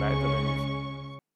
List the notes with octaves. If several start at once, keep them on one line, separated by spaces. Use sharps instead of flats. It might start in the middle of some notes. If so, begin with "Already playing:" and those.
Already playing: C#2 C#3 G#3 C#4 C#6